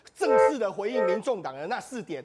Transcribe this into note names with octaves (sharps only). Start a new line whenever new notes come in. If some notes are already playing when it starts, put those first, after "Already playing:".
A4 C5 D#5
A4 C5 D#5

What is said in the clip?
正式的回应民众党的那四点。